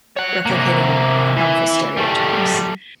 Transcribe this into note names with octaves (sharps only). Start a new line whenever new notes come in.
C#5 F#5
C3 A#3
E3
G3 A3